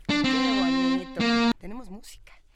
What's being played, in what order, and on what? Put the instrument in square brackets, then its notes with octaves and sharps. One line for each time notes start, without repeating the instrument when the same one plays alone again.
[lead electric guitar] D4
C4
A#3